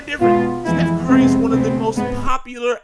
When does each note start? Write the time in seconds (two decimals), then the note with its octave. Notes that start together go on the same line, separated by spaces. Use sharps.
0.21 B2 G#3 B3 F4
0.65 F2 E3 G#3 B3 E4
1.08 F2 C3 G#3 B3 C4
1.52 D2 C3 G#3 B3 C4
1.96 G#2 G#3 B3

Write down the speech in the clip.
different. Steph Curry is one of the most popular